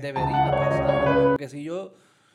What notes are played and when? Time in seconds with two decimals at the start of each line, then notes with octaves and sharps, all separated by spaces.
0.16 C#2 A5
0.34 F#5
0.43 C#2
0.52 C#5
0.62 D#5
0.71 C#2 C#5
0.89 C#5
0.98 C#3
1.06 B4